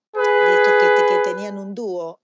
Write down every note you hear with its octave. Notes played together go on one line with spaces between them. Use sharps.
G#4 B4